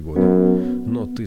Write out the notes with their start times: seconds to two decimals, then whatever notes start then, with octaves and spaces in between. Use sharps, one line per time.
0.16 F#2 B3